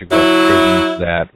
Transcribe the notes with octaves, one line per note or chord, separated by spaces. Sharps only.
F#3 E4